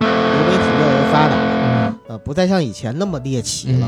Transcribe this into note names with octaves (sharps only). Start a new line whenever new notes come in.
A3 C4